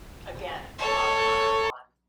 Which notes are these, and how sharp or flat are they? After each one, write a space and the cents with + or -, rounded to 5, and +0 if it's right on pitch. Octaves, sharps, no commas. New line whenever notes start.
A4 +15 C#5 +0